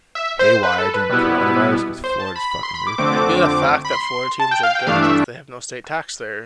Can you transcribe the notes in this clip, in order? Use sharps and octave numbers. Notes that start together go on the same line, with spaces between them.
E5
C5
B4
A4
B4
B2 G3 B3 E4
C5
A5
B5
B5
C6
B5
D6
F2 D3 A3 C4 D6
B5
C6
A5
G5
F5
G5
G2 E3 A3 D4 F5
E5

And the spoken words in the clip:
haywire during coronavirus because Florida's fucking weird. Maybe the fact that Florida teams are good because they have no state tax there